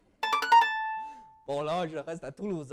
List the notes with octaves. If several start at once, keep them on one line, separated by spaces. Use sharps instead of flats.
A5
D6
F#6
A#5
A5